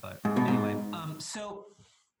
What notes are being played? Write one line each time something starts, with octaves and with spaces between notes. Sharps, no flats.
G#2
B2
G#2